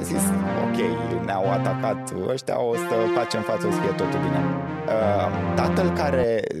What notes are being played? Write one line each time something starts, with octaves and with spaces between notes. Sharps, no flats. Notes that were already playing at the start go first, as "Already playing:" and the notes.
Already playing: F2
G2 G3
A#2 A#3
C3 C4
F3 F4
F3 F4
D#3 D#4
C#3 C#4
F2 F3
D#3
G2 G3
F2 F3
F2 F3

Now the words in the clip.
zis, ok, ne-au atacat ăștia, o să facem față, o să fie totul bine. Uh, tatăl care